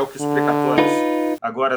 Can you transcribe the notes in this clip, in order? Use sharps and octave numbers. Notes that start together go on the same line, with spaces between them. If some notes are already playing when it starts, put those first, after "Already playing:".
D3
D#4 F4 B4